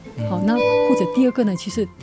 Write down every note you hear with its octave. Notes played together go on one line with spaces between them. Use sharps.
D4
D4 B4